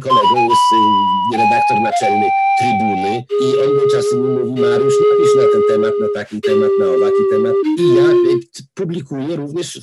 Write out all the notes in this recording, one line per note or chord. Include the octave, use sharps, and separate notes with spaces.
C6
B5
G#5
B5
G5
G#5
F5
G5
G#4
G#4
G#4
G4
D#4
F4